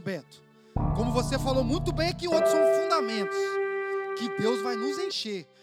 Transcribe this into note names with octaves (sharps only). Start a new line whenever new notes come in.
D1 A#1 D4
G4 E5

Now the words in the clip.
Beto. Como você falou muito bem aqui outros são fundamentos que Deus vai nos encher